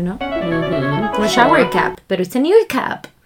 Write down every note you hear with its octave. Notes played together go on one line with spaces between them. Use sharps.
C#4 F#5
E5
E4
D5
B2 C#5
D5
C#4
E5
C#4 C#5
A4
E4
G#4
C#4 B4
E5
F#3
F#5
F#3 E5
D5
F#3 B4
F#3 A4